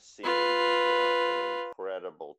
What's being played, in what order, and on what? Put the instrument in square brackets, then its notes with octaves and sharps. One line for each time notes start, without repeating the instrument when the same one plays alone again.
[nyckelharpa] F4 B4